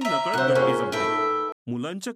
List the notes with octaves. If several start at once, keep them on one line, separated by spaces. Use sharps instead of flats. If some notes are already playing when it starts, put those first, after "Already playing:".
E5 A#5
C3 B3 F#4 C5 F#6
C#4 F4 G#4 A#4
D#4 A4 B4 E5 G5